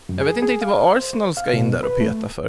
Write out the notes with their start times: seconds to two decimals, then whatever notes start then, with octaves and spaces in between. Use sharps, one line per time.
0.09 F#2
0.21 G#4
0.42 G#4
0.61 F5
0.96 C5
1.37 F5
1.53 B2
1.83 B4
2.01 A3